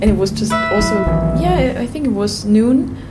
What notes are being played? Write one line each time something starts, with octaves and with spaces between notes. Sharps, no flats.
D3 A3
B4 E5
F#3 E4
A#1 D#3 E3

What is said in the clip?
and it was just also yeah I- I think it was noon,